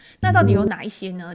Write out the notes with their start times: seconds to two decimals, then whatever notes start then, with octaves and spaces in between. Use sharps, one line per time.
0.23 G#2
0.41 G3